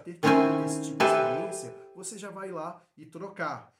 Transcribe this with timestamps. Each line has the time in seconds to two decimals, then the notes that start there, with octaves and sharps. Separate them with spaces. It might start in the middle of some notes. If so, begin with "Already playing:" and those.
0.23 D#3 C4 C#4 E4 C5 G#5
1.00 G4 A4 B4 C5 E5 G#5